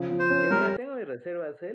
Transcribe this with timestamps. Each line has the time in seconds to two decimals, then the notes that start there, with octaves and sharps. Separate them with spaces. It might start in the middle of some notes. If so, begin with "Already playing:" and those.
Already playing: C#3 F3
0.11 F3
0.19 C5
0.30 C#4
0.50 G3 A#4